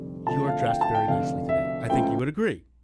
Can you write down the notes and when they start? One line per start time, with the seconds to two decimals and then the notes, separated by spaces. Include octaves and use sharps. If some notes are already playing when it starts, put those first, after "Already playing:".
Already playing: F1 F2 D3 G3
0.27 F2 D3 F3 A3 A5
0.47 F5
0.60 F5
0.67 G5
0.81 A5
0.95 G5
1.08 F1 F2 D3 F5
1.49 E5
1.89 C#2 C#3 F3 A3 G5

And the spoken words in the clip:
you're dressed very nicely today. I think you would agree.